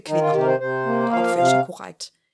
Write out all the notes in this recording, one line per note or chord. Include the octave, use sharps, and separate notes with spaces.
D#3 D#4
F4
C3 G4
A#4
C5
C3 C5
A#3
F3 F5
C3 F5